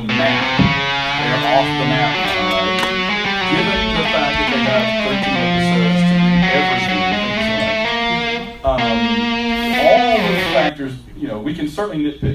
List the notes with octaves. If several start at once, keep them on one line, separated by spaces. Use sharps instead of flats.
B2
B2
C3
C#3
D3
F#3
G3
F#3
G#3
G3
F#3
A3
G#3
A3
B3
A#3
G#3
A3
G#3
G3
G3
F3
F#3
F#3
G#3
A3
A#3
A#3
B3
B3
F3
F#3
E3
F3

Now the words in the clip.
map. They are off the map now, right? Given the fact that they have 13 episodes to do everything, thank you so much. Um, all those factors, you know, we can certainly nitpick.